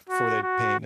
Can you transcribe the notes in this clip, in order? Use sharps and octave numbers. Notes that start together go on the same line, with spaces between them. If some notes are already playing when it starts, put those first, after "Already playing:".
F#4
F#4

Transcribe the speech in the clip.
before they'd paint,